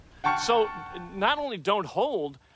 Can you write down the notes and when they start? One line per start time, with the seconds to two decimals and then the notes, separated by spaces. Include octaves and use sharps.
0.24 F#5 G5 A5 C#6 F6 C#7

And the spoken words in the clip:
So not only don't hold,